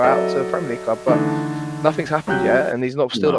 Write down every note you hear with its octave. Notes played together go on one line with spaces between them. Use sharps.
F#3 E4 A4 D5 D#5
D3 E3 A3 D4 D#4
C2 F#3 G4 F#6 G6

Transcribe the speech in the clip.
out to a Premier League club? But nothing's happened yet, and he's not still no.